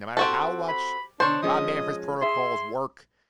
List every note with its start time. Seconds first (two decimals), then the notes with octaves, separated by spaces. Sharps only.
0.17 C4 F#4 G4 A4
0.68 B5
1.20 B2 D3 D4 C5 C#5
1.42 F3 G#3 C#4 D#5
2.21 G#4 E5 C6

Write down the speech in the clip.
No matter how much Rob Manfred's protocols work,